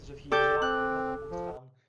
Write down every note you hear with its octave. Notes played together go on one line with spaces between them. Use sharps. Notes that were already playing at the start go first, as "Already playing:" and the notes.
G4 A4 D5 D6 G6
C4 F#6
F3